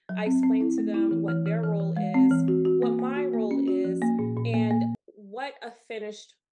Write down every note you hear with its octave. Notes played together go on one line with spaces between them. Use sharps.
F#3
C4
C4
E4
A3
E4
E3
E3
E3
E3
E3
G#3
C4
E3
F#4
F#4
A#3
A#3
F#4
A#3
C#4
F#4
F3
A#3
A#2
A#2
A#3
A#3